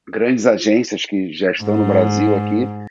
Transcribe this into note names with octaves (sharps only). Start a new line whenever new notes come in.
G#2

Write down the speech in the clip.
Grandes agências que já estão no Brasil aqui